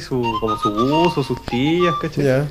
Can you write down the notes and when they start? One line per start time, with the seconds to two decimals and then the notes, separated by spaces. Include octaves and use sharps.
0.23 A#5
0.33 C6
0.47 D#6
0.62 D#6
0.77 D6
0.92 A#5
1.51 G#5
1.65 G#5
1.79 D6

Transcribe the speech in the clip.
Su, como su buzo, sus tillas, ¿cachai?